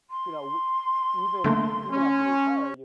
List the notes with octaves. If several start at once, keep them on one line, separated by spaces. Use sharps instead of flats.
C6
D3 A3 A#3
C#4